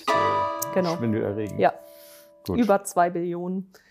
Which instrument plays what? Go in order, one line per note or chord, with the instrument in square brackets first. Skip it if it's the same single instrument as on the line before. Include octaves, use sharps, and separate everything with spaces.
[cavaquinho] E4 D5 B5 D#6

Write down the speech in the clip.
ist, ist äh, Genau. schwindelerregend. ja, Gut. über zwei Billionen,